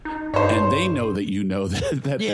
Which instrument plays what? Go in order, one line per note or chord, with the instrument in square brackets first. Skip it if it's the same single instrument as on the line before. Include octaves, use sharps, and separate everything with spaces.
[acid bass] D#4
[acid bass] G2 [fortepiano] C5 C#5